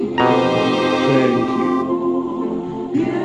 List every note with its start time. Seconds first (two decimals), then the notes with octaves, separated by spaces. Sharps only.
0.18 B2 D#4 G4 C5 A#5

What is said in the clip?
Thank you.